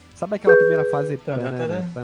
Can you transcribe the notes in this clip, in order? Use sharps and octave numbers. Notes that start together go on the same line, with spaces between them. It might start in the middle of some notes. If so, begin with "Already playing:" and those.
G#4 B4 G6